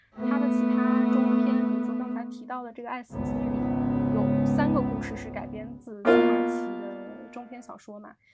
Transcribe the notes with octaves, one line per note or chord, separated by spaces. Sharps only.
A3 B3
G#1 C#2 C#3 B3
B2 A#3 F4